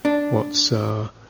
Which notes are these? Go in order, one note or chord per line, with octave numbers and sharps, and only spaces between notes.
D4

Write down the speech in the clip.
what's uh,